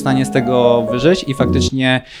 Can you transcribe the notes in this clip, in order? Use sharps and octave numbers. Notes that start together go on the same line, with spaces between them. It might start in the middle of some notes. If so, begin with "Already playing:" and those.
Already playing: D#3 G#3 C#4
F#5
F5
D#5
C#5
F2 D#3 F#3 B3 D#4